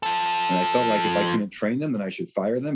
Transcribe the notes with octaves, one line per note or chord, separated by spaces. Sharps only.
F3 A4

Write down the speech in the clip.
And I felt like if I couldn't train them, then I should fire them.